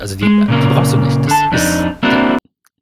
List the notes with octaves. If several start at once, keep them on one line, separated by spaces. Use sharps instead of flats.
G#3
A#2 C#3 A#3
D3 A5
F2 D4 D#4
A#3 C4 D4 E4 F#4